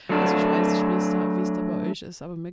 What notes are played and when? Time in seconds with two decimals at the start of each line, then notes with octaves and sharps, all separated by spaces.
0.09 F#3 A3 D4